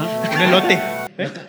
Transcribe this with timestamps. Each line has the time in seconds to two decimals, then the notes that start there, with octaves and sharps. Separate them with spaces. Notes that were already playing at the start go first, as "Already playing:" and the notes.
Already playing: A3
0.11 B2
0.28 B2 G5
0.37 A5
0.46 A3 G5
0.55 F#5
0.64 A3
0.81 B2